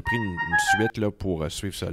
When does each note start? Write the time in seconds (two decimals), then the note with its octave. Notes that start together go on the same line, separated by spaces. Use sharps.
0.06 A#5
0.38 A#5
0.52 G#5
0.68 G5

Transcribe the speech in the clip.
pris une, une suite là, pour euh, suivre ça.